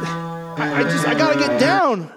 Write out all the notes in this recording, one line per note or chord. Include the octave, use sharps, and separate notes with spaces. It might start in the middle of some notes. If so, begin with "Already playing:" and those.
Already playing: E3
D3
C#3
E3
D3
C#3
C#3
A#2
C#3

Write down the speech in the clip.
I, I just, I got to get down.